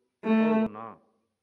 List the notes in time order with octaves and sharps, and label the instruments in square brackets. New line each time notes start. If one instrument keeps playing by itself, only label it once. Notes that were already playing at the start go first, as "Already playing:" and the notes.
[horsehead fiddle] A3